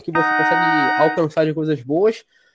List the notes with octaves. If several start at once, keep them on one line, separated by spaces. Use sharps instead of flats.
D#4 F#5 A#5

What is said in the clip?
que você consegue alcançar de coisas boas,